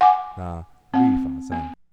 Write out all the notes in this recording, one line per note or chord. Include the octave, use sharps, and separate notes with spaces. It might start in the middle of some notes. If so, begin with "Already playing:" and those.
F#5 G#5 D6
C4 F#5
B3